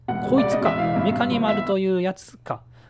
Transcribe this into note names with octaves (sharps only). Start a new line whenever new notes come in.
E1 F#5
C#3
D5
C#3
D#5
E1 E5
E3 F5
G2
G2
G1
E5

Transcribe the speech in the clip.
こいつかメカニマルというやつか